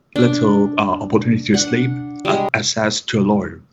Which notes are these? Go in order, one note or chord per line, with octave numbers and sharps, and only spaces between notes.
D4
D4 F#5
G3 G#3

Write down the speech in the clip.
little uh, opportunity to sleep, uh, access to a lawyer.